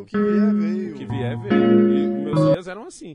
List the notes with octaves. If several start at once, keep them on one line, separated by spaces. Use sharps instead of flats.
G#3
A#2
G#3 A#3 C#4 F4
D#3 C#5